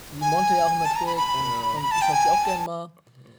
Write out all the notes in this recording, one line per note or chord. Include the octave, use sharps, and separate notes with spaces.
G#5
A5
A#5
B5
B5
A#5
B5
A5
G5
G#5
A5